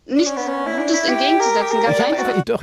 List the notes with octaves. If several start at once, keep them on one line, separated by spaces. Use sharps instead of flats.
D4
C#4
B3
C#4
E4
D4
E4
G4
A#4
G4
A#4
D5
F#4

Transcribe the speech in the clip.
nichts Gutes entgegenzusetzen. Ganz ich habe einfach. einfach, doch,